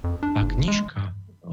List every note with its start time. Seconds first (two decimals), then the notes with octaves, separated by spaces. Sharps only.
0.04 F2
0.23 D4
0.42 F#1
0.68 G#3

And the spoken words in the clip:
tá knižka,